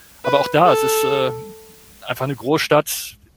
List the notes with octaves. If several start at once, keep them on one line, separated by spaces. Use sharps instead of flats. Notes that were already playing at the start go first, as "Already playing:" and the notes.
B4
A4